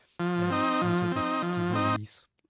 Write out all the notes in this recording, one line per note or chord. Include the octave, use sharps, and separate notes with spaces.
F3
C4 D#4
F3
C4 D#4
F3
C4 D#4